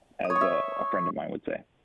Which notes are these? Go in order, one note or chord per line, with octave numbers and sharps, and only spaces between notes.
D#6
C#5
C#6
E5